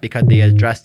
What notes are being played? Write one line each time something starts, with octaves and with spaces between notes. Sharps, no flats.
A#2
A2
G#2